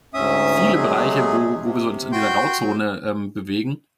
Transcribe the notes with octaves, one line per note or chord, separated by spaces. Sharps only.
D2 G#2 C#4 E5 D#6
C3 F#3 G#3 A3 G#4
C3
F#4 G5 C6 G6
F#3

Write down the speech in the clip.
viele Bereiche, wo, wo wir uns in dieser Grauzone ähm, bewegen.